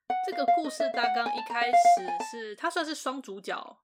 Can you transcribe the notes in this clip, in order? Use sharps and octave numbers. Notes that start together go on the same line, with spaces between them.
F#5
F5
F5
D#5
E5
F5
F#5
G#5
A5
A#5
F#5
F5
F5
G5
G#5
A5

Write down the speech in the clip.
这个故事大纲一开始是它算是双主角，